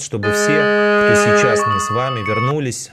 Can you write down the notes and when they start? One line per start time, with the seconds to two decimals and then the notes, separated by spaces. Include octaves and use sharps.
0.23 G#3 A6
0.41 A6
0.60 D#6
0.78 D#6
1.59 C#6
1.71 D#6
1.90 C#6
2.08 D#6
2.26 C#7